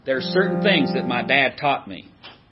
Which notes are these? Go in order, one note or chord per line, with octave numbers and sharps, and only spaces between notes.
F3 G3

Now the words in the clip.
There are certain things that my dad taught me.